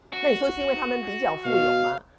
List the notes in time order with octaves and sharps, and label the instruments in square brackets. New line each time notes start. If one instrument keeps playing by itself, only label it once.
[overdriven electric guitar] F#4
[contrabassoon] B2 [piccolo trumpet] F5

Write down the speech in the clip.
那你说是因为他们比较富有吗？